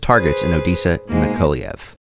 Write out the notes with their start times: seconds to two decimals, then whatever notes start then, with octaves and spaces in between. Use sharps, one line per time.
0.11 G#4 B4 C5
1.08 G#2 B2 G#3 A#3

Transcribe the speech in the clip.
targets in Odessa and Mykolaiv.